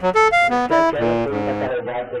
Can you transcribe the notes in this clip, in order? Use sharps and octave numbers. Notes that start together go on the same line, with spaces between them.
F#3
A4
F5
B3
E4
A#2
G#2